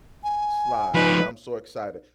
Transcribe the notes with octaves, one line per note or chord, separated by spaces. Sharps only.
G#5
F3 D#4 B4